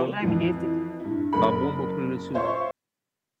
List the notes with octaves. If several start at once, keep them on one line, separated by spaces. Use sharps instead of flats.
F2 E3
G2 E4
F#1 A#4 B5
F4 C5 C#5 E5 C#6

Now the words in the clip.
продолжаем ездить. А бомба прилетит?